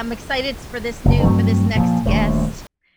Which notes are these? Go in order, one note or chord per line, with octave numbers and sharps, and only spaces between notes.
F#1
G2 F#3 A3 C4
A#2 F3
D#1 D2 A3